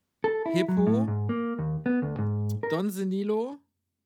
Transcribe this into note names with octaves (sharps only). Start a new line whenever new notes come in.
A4
E4
F#3
A2
G#2
A#3
D#2
B3
D2
G#2
A#4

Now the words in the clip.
Hippo, Don Senilo